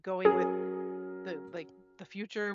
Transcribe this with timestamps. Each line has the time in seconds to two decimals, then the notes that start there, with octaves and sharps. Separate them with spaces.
0.25 F#3 C#4 G#4 A#4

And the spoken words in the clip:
going with the like the future